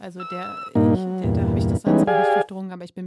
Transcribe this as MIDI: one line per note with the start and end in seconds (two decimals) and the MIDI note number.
0.20 0.68 88
0.75 0.95 43
0.75 0.95 46
0.75 0.95 58
0.75 0.95 63
0.95 1.23 54
1.24 1.77 40
1.24 1.77 43
1.24 1.77 46
1.87 2.03 52
1.87 2.03 55
1.87 2.03 56
1.87 2.03 59
1.87 2.03 61
1.87 2.03 63
2.08 2.42 67
2.08 2.42 68
2.08 2.42 74
2.08 2.42 77
2.08 2.42 80